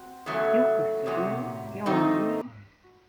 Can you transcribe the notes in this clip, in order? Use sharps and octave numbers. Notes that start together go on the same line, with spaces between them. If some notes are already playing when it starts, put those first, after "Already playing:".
Already playing: C4 F#4
E2 C#3 F#3 A3
E2 C3 F#3 C#4
G#2 D#3 A3 C4 D#4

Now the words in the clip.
よくするように